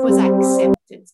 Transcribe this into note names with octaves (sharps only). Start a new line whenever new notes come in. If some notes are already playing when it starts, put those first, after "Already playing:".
Already playing: C4
G3
G3